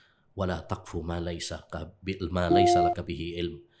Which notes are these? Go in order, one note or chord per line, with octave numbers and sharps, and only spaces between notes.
F4 F5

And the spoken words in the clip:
Wala taqfu ma laisa ma laisa laka bihi ilm.